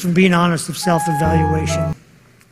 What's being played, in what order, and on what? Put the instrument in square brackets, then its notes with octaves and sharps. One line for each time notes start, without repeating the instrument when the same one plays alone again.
[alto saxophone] G#5
[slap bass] F2 [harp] D#3 D4 B4
[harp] C#4 G#4 [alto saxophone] E5